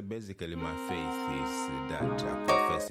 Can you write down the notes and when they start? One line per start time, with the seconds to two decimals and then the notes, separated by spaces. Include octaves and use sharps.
0.54 C4 A#4
0.89 F#5
2.00 B1 C#3 G#3 D#4
2.48 F#4 C5 C#5 D#5 A#5 D6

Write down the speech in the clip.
basically my faith is that I profess